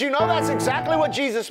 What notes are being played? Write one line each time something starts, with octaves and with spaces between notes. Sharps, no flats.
A2 A4
E3
B2
F#5
G5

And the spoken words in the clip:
you know that's exactly what Jesus